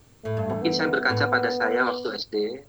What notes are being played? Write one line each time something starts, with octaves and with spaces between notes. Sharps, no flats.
A2 A3
G2
E2
B3
B3
A2